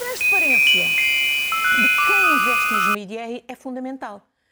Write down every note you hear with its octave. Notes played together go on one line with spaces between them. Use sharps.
D#7
D7
F#7
C7
E6
F#6
D#7
D6
D#6
E6